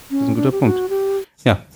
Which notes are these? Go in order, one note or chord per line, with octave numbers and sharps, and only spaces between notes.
C#4
D4
G4
F#4
G4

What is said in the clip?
Das ist ein guter Punkt. Ja,